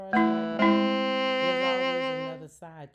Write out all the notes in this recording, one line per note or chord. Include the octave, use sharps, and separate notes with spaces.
E3 A3 E4
G#3 C4 E4